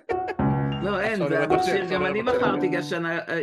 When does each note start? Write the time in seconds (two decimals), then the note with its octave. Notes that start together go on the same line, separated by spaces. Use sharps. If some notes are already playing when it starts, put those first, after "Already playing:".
0.11 F#4
0.39 C#2
0.72 F7
1.50 F#4
1.96 C6
2.27 B4
2.45 D3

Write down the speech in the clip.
לא, אין, זה המכשיר, גם אני מכרתי כן. השנה,